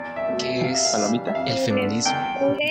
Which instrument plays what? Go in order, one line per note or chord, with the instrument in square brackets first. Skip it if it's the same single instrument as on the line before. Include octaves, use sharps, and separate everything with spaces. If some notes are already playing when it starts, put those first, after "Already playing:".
Already playing: [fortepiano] E2 D5
E5
B2 A3
E5
C3 F5
E5
F5
E3 G3 D4
E5
F2 F5
D3 A3 D4
E2 G5
G3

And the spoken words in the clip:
¿qué es Palomita. el Pues, feminismo?